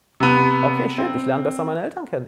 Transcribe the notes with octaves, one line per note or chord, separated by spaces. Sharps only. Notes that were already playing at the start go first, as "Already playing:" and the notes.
C3 B3
C4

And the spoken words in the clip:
Okay, shit, ich lerne besser meine Eltern kennen.